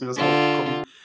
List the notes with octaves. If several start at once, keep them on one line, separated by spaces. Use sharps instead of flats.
D3 F4